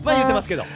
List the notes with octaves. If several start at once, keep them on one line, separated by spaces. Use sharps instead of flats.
C4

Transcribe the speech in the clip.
まあ言ってますけど。